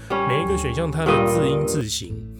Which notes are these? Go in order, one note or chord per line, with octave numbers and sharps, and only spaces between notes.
G3 C#4
G2 A#2 G3 D#5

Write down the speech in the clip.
每一个选项它的字音字形、